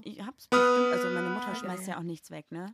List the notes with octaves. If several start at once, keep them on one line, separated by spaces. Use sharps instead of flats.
B3 B4 D#6 F6